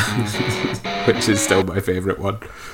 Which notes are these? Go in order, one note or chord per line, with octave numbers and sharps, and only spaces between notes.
G#2
F#3 G#3 A#3 D4 F#4
G3 G#4 B4 F5
B3 D4 E4 F#4
D#4 C#5
A3 F#4 D5 G#5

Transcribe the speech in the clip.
which is still my favorite one.